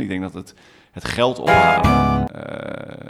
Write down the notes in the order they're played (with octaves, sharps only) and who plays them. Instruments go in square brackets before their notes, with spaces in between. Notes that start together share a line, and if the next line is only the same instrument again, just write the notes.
[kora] E3 G3 G#3 [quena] F5 [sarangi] G#5
[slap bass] C#2 G#2 [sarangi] B3 [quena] D6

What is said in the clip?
Ik denk dat het het geld ophalen uh,